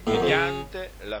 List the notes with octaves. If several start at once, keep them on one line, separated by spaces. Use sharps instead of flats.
A2
F#2
F2
C#3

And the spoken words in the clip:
mediante la